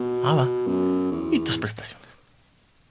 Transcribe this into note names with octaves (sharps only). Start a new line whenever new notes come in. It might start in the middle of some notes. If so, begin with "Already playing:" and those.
Already playing: B2
F#2
E2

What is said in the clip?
Ah, va. Y tus prestaciones.